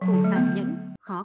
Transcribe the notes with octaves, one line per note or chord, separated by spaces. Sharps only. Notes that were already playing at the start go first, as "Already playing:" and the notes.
F#3
D3
A3
B3